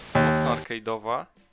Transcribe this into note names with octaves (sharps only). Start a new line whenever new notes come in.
D#2